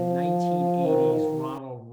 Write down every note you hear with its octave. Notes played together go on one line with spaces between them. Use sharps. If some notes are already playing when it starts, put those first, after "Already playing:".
Already playing: F3
D#3
D#3